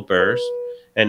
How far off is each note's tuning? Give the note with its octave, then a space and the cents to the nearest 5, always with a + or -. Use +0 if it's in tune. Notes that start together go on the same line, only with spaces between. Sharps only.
B4 -25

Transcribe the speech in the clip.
burst, and